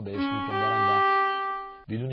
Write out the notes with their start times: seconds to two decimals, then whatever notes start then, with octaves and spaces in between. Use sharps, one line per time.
0.14 C#4
0.52 G4